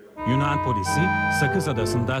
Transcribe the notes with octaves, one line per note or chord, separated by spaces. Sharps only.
C#2 F#2 D#4 B5
F#2 D#3 G#3 G5
B2 A3 G4
G1 G2 A3 F4 A4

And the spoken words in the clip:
Yunan polisi Sakız Adası'nda